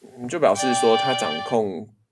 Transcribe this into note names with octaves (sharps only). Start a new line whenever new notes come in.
D5 G5